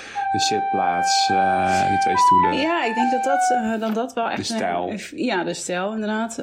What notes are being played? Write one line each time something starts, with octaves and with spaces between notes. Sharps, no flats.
G5
G5
B5
A5
G5
F#5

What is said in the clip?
de zitplaats en de twee stoelen. ja, ik denk dat dat, dan dat wel echt... De stijl. een- ja, de stijl inderdaad.